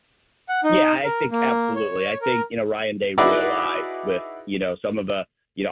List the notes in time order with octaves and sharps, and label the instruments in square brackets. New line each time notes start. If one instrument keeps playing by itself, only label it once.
[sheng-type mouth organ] F#5
D#4
A#4
A#3
C#5
A#4
[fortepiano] D#4 E4 F#4 G#4 B4 D5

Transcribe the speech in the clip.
Yeah, I think absolutely. I think you know Ryan Day realized with you know some of the you know